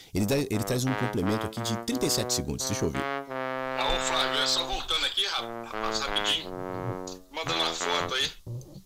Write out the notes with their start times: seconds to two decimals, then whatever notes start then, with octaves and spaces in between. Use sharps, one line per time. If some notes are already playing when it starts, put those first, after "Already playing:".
0.17 G2
0.52 G2
0.87 G#2
1.22 A2
1.56 A#2
1.91 B2
2.60 C3
2.94 C#3
3.30 C3
5.38 A#2
5.72 A2
6.07 G#2
6.42 F#2
7.46 E2
7.80 F2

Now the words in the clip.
Ele, dá, ele traz um complemento aqui de 37 segundos. Deixa eu ouvir. Ah, ô Flávio, é só voltando aqui, rapaz, rapidinho. Mandando uma foto aí.